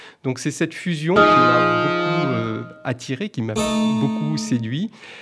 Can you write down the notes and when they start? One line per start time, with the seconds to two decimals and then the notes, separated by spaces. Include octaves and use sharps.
1.16 F3 D#4 G#4 D#6 F6
3.56 A3 D#4 A4